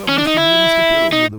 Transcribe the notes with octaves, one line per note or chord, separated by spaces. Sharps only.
C#4
D4
D#4
E4
D#4